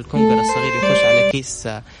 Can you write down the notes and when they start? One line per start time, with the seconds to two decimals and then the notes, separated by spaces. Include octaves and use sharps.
0.15 A3 A4
0.49 C5
0.82 G3 D5